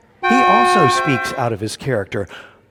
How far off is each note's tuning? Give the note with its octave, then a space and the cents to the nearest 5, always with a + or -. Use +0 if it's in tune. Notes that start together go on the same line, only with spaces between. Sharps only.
F#4 -35 G5 -5
C5 +0 E5 +30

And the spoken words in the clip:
he also speaks out of his character